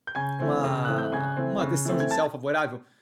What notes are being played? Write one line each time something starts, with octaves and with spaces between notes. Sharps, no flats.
G6
C#3 G#5 G#6
E3 A3 C4
C#3
E3 A3 C4 F#6
G6
C#3 G#5 G#6
E3 A3 C4
C#3
E3 A3 C4
G#6
A5 A6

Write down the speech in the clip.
uma, uma decisão judicial favorável